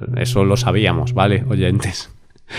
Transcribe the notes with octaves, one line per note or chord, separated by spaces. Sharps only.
B2
C3
B2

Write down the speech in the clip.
eso lo sabíamos, ¿vale, oyentes?